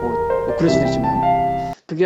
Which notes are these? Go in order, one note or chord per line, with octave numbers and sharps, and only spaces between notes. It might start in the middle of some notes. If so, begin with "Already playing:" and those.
Already playing: E2 E3 G3 A#4
A#4
C5
D5
C2 C3 E3 G3 E5
G5
A5
F5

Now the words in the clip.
뭐뭐 그럴 수도 있지만 그게